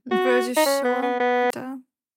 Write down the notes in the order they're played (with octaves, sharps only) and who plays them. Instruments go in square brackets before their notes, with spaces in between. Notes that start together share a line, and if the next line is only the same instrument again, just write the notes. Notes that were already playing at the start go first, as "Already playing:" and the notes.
[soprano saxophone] F#4
D#4
C#4
B3
B3
B3